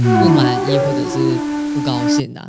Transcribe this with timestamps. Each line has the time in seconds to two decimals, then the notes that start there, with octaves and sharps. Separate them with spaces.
0.03 F#4
0.15 E4
0.28 D4
0.42 F#4
0.55 G4
0.68 C#5
0.83 D4
1.03 F#4
1.09 E4
1.31 D4
1.92 D4